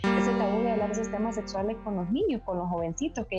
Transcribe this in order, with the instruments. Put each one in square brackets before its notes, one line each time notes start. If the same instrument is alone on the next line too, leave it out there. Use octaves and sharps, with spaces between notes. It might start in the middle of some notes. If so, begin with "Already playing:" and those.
[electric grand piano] G3 A#3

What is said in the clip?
ese tabú de hablar de esos temas sexuales con los niños, con los jovencitos que